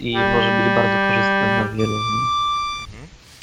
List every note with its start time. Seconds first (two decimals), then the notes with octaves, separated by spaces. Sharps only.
0.13 G3
1.78 D6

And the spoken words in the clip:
i może być bardzo korzystne dla wielu z nich. Mhm.